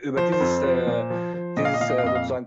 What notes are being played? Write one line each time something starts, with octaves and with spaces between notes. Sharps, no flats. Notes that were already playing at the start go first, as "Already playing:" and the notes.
F3 C5
C5
F2
F3
A#2
F3
F3
A#2 D#5
F5
D#5
A#2 F5
D#5
F5
F2 D#5
F5